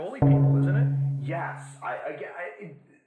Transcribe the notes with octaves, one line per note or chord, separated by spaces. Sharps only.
C#3